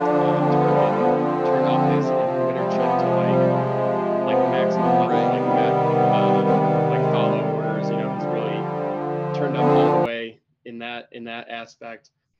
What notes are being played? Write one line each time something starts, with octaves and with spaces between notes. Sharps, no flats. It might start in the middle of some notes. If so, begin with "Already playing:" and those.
Already playing: D3 F3 D4
C4
B3
G#3
G3
B3
B3
C4
C3 F3
G3
G#3
B3
G3
G#3
G3
G#3
B3
G#3
G#3
B3
C3 D#3 G3 B3
G#3
B3
G#3
G#3
G3
G3
D3 F3
B3
C4
D4